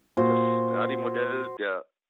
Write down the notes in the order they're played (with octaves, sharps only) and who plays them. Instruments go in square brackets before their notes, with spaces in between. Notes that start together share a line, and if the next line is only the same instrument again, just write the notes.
[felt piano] A#2 [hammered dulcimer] F#4 C5